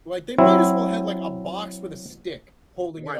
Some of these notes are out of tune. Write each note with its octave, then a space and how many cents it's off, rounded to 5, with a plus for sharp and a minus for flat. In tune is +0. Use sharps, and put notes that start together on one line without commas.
F#3 +0 C4 +15 E4 +0